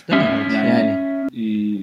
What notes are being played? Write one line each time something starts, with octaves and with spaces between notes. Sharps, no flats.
C#4 E5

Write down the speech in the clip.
Değil mi? Evet. Yani, Yani. e,